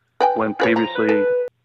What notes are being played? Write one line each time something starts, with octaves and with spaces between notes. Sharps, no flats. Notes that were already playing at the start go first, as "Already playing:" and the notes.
B4 G5 G#5
F4 B4 C#5
F3 A#5
B4
A4